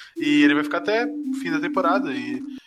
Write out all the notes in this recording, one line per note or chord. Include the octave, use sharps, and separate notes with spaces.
E4
D4
D4
C4
D4
C4
D4
C4
D4
C4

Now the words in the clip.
e ele vai ficar até o fim da temporada e